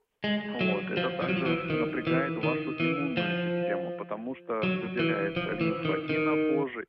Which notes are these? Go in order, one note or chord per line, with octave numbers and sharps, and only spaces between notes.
G#3
F#3
F3
F3
F#3
F3
E3
D#3
E3
D#3
E3
F3
F#3
E3
F3
E3
D#3
D#3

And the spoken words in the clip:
Вот. Это также напрягает вашу иммунную систему, потому что выделяется лимфа и на коже,